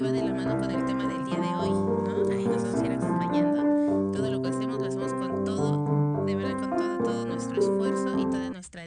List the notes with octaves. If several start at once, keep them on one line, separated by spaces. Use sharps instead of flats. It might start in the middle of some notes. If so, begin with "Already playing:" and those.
Already playing: C3
C2
C2
C4
C4
F3
G2
A#3
G3
A#2
C2
F3
D4
D4
G2
C3
C4
C3
C4
G2
D3
D3
G2
C4
F4
A#2
C4
G3
C4
F2